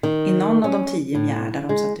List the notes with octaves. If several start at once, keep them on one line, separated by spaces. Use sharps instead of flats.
D#3
C#4
A2
G#3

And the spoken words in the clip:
i någon av de tio mjärdar de satt